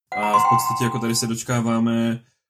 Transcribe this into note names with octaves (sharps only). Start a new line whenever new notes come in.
F#5
A#5
C6
G5